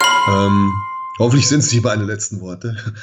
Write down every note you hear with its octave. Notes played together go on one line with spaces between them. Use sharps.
B5 C6 F6